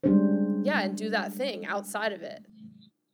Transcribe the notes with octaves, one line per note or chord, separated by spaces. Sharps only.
G3 G#3 C#4 D4 C5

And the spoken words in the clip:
yeah, and do that thing outside of it.